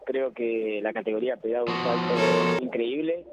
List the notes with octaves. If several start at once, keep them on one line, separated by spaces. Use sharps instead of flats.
F3 B3 F#4
A4 A#4 C#5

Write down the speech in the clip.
Creo que la categoría ha pegado un salto increíble.